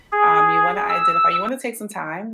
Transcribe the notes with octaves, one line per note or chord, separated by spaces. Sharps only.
G#4
E6